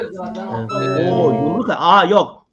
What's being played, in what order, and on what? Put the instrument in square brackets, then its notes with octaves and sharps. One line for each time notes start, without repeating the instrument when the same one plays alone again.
[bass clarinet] A3
[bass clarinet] C3 [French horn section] C#4 G4 [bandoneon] E6
[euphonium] A2 [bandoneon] A#3
[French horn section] E2 D#3